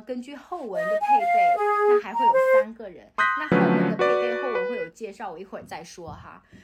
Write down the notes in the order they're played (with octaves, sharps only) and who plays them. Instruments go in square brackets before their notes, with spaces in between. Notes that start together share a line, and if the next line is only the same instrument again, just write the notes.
[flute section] D#5
G#5
F5
G#4
A#5
C5
[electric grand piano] C6 D#6 F#6 G6 A#6 B6
D3 F3 F#3 A3 C#4 B4
F#4 B4 D5
B4